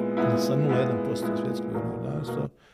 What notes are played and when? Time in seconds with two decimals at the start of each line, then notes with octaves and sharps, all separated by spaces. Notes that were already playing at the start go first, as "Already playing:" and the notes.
Already playing: A#2 G#3 B3 E4
0.17 A#2 G#3 B3 E4
0.69 A#2 G#3 B3 E4
1.22 A#2 G#3 B3 E4
1.74 E2 B2 A#3
2.27 B2 A#3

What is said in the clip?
sa 0,1% svjetskog vinogradarstva,